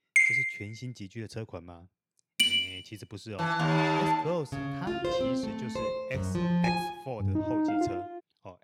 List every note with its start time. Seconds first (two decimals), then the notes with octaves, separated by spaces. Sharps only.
0.16 C7
2.40 D7 F#7
3.39 E3 A5
3.59 D#2
4.52 C#3
4.87 F4
5.05 C5
5.21 C4
5.43 A3
5.75 C5
6.15 F#2
6.35 F3
6.64 G#5
7.20 G2
7.35 D#4
7.68 F5
7.81 F4